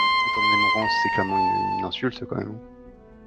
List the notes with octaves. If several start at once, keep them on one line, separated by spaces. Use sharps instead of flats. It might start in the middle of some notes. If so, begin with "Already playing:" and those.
Already playing: C6
C6
A#5
A5